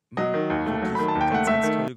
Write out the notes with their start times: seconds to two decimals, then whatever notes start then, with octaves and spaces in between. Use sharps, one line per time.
0.17 F#3 D#5
0.34 D#3
0.50 D#2
0.66 A3
0.82 F#3
0.95 D#3 B5
1.08 A5
1.15 D#2
1.21 G5
1.32 A3 F#5
1.47 A3 E5
1.63 D#3